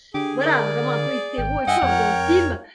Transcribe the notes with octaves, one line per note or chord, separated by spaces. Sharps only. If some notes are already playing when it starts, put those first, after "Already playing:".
D3 G4 G#4
A#4 D5
G#1 G5
G2 D#5 E5 F#5 G#5
F2 A#4 C#5